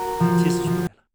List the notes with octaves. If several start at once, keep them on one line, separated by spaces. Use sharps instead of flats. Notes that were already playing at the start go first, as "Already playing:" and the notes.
Already playing: F#4 A#4
F3
F3